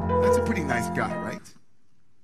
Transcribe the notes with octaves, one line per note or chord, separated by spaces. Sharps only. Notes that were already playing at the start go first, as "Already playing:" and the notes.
Already playing: F1 F2 F3
B4
B4
A#4
F5
D#5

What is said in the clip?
That's a pretty nice guy, right?